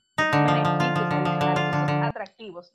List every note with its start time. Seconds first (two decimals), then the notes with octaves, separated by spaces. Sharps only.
0.18 D#4
0.33 D3
0.48 F3
0.65 F3
0.80 F4
0.96 F3
1.11 D3
1.25 F3
1.41 D3
1.56 F4
1.73 D3
1.88 D3